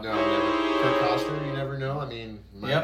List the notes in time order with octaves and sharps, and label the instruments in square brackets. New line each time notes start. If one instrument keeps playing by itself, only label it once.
[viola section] D#4 E4 G4 G#4 C5 C#5